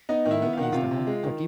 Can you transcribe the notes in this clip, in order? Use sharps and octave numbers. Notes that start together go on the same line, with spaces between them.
B3 D#4 D#5
D#3
E4 E5
B3
D#3 F5
F#5
C3 F4 F5
C3
G#3
D#3